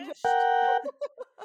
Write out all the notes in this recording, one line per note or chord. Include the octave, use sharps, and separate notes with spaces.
A#4 F#5 G5